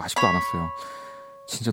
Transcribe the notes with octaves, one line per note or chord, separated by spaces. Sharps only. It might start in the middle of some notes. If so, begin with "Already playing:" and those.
C#5 B5